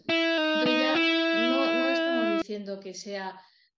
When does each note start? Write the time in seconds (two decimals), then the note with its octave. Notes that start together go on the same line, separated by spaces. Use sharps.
0.09 E4
0.38 D#4
0.66 D#4
0.95 E4